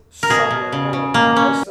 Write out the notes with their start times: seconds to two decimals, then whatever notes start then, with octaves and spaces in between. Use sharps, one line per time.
0.23 A#4
0.30 B2 G#4
0.51 B2
0.72 C#3
0.93 C#3
1.14 B2 A#3
1.36 B2 C#4